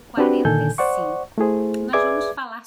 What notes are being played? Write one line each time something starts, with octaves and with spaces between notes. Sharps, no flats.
C4 D4 F#4 G4 B4
A#2 D3 D#3 A4 G#5 G6
C5 D5 F#5 C#6
A3 E4 G#4 C5
G#4 B4 D5 E5 D6 G#6